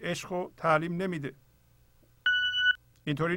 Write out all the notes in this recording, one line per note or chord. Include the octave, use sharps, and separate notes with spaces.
F#6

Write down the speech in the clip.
عشق و تعلیم نمیده. اینطوری